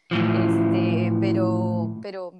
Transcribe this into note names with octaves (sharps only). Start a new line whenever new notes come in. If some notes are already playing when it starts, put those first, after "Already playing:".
A2 E3 F3